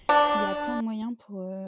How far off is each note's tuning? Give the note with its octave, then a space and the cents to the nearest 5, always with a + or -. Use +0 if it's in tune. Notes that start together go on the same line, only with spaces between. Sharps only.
D4 +0